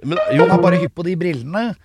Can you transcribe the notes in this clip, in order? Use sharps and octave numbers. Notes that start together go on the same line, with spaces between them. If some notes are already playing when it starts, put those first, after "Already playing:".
D#5
A#4
F3
C#5